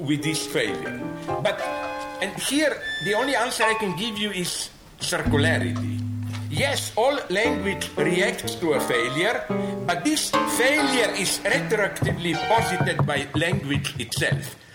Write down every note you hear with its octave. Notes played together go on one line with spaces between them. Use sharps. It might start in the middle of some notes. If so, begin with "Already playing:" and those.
D3 G#4
B1 G4 A#4
B2 G6 D7
E3 D4
F4 G4 C5 D#5 G5 G#5
D4 C5 D5 E5 F#5 G#5
A6
A5 C#6 D#7
G#2 B3
F2 D4 A4 A#6
F#3 G#3 G#4
A2 A#3
A3 D4 G4 A#4 C#5 D#5
D#5 E5 C6
B2 G3 G#4 C#6
A3 D4 D#4 C5 C#5
A#1 G#4 F#6
E3
A#4 F#5 G5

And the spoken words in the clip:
with this failure. But, and here, the only answer I can give you is circularity. Yes, all language reacts to a failure, but this failure is retroactively posited by language itself.